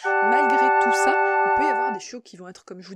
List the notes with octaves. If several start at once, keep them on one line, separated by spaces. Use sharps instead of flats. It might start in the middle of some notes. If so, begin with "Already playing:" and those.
G4 D5 F#5 A5